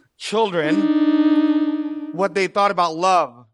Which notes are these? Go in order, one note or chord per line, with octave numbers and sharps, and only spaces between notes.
D4 D#4